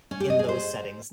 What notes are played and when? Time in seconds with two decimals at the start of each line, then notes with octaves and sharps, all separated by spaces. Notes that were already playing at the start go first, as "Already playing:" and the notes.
0.11 C#4
0.20 G4
0.30 D#5
0.39 G#4
0.49 C5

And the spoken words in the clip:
in those settings.